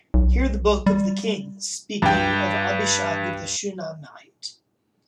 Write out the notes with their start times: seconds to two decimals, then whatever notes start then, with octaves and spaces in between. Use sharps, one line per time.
0.14 B1
0.86 G3
2.02 G2 G5